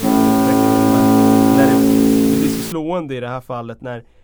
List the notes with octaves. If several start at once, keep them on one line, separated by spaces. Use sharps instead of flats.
A1 A2